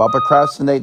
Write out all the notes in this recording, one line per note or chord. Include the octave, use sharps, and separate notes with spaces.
D#6